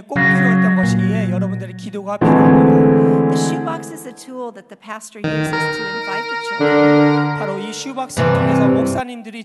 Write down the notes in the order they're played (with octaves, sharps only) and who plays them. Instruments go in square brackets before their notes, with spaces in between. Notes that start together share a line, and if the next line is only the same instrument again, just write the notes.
[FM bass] C#3 [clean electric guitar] F#3 F#4 F5
[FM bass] A#2
[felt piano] D3 E3 G#3 A3 C4
[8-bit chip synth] D#3
A#4
[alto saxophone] D3
[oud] G2 C3 E3